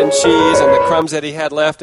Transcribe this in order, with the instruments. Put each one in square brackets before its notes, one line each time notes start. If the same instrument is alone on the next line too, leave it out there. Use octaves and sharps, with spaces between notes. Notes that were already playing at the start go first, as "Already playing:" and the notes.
Already playing: [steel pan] G#4 [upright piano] C#5
[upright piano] A#4
B4
C#5
B4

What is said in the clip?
and cheese and the crumbs that he had left.